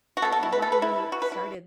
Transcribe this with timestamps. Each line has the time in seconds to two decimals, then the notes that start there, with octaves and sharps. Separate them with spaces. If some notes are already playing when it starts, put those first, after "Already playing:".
0.17 F#4
0.22 B2 B3 A4
0.32 A4
0.43 E4
0.53 B4
0.62 A4
0.72 B4
0.82 E4
1.12 F#4
1.22 B4
1.32 E4